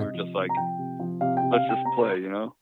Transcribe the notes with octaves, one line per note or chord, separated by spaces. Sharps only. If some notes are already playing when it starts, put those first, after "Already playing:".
Already playing: C3 D#5
F3
C3
A#5
F3 G5
C3
F3
C3 F5
G5
C3
F5
C3
G5
C4 A#5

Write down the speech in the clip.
we were just like, let's just play, you know.